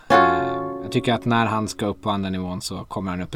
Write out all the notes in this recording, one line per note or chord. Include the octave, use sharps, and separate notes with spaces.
C#4 F4 F#4 A4